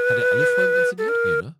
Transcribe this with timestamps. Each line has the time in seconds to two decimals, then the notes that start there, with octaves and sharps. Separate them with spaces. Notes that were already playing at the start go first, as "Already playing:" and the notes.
Already playing: B4
0.98 A4
1.09 A#4